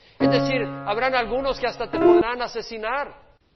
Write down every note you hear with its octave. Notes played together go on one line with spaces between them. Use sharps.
C#3 C#4
E4
F4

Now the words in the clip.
Es decir, habrán algunos que hasta te podrán asesinar,